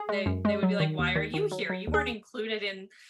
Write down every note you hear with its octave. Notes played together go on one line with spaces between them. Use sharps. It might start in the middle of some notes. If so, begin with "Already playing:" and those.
Already playing: G#4
G#3
F#2
G#3
F#3
D#3
D#2
D#3
D#3
F#3
F#3
D#2
G#4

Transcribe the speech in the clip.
They they would be like, why are you here? You weren't included in